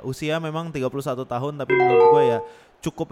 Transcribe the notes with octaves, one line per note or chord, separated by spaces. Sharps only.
F#4
F#5
A#4
A5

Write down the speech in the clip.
usia memang 31 tahun tapi menurut gua ya cukup